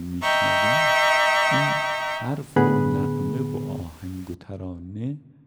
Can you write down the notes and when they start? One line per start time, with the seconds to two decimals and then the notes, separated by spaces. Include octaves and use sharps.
0.22 D#5 E5 G5 A#5 C#6
2.56 A2 D3 B3 G#4 B5 F#6